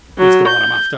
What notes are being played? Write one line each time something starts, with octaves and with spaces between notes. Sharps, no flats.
F#3
G6